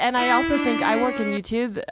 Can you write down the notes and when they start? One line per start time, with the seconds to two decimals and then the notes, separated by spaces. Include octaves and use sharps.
0.16 E4
0.53 D4
0.89 C#4